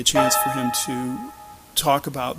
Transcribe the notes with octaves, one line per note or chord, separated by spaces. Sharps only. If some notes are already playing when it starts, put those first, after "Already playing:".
D#5 G#5 A5 E6